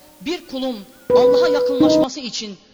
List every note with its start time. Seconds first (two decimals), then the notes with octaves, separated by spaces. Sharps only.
1.10 B4
1.80 D#4